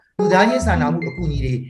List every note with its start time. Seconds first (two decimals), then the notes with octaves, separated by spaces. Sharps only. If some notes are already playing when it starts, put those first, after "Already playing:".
0.19 G#4
0.32 A#5
0.49 E5
0.62 E2
0.74 B3
0.88 E3
1.02 C7
1.18 A#1
1.34 A1